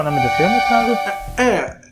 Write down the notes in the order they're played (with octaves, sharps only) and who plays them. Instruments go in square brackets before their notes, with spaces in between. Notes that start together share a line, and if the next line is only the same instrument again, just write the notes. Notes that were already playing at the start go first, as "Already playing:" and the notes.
[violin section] D5 F#5 G5